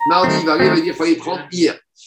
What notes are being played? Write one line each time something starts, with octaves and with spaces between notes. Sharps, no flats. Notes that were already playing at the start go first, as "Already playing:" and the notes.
Already playing: A#5
D#3 A3 C4
D#3 A3 C4